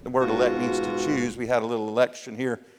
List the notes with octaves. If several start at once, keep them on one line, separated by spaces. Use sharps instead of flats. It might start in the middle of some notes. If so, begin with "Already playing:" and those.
G#2 B2 F4 F#4